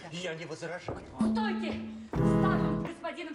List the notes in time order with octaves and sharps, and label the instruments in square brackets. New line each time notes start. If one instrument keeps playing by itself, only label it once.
[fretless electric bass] A3
[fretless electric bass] A#1 C3 [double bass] E3 G#3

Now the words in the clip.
так. И я не возражаю. Стойте! Стану над господином